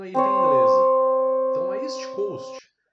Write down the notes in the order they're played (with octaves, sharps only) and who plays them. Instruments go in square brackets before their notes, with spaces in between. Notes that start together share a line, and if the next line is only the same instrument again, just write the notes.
[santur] C4 C5 C#5